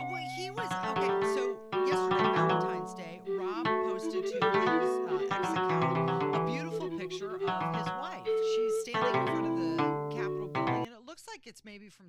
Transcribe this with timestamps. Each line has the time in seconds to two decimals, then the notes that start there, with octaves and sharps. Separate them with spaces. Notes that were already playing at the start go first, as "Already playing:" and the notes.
Already playing: C3 F#5
0.57 F#3
0.71 F#3
0.83 A3
0.96 F#3 G4
1.09 G3
1.21 A3
1.72 G3 F#4
1.92 F#3
2.11 G3
2.19 A3
2.24 G3
2.36 E3
2.49 F#3
3.26 G4
3.39 F#4
3.54 E4
3.65 A3 F#4
4.02 E4
4.13 F#4
4.22 G4
4.32 B4
4.41 G3 A4
4.51 G4
4.54 A3
4.61 F#4
4.66 B3 E4
4.80 F#4
5.09 F#4
5.18 G4
5.31 G3
5.36 F#4
5.43 F#3 E4
5.56 F#3 F#4
5.69 E3
5.82 C3
5.89 F#4
5.95 E3 G4
6.08 F#3
6.20 D3
6.33 E3
6.71 A4
6.80 F#4
6.90 E4
7.00 F#4
7.10 F#4
7.20 G4
7.29 F#4
7.39 G4
7.47 F#3
7.60 E3
7.74 F#3
7.86 F#3
8.25 A4
8.94 A3
9.01 G3 B4
9.11 G4
9.14 C3
9.20 F#4
9.27 C3 E4
9.78 D3
10.16 F#4
10.55 C3 E4
10.67 B2